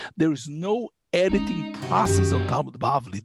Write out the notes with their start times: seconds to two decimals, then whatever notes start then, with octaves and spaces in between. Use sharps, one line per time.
1.29 G#3 C#4 D#4 D#5
1.82 C3 D#4 F#4 D#5
2.05 F#2 D#3 F#4 G4
2.31 E3 A#3 C4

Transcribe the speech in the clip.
there is no editing process on Talmud Bavli.